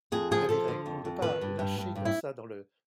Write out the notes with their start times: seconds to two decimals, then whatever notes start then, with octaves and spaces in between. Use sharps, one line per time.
0.12 F2 G#4
0.31 F3 G#4
0.49 F3 A4
0.68 D3
0.86 F2
1.05 F2
1.22 D#3 B4
1.41 G2
1.59 G2
1.78 G2
1.96 G2
2.05 E4